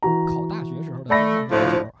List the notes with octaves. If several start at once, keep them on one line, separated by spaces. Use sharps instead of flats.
E3 F#4 A#5
A3 D5 B5 A#6
D2 A2 F3